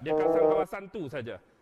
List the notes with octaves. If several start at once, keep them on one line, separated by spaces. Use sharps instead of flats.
D#3
E3
D#3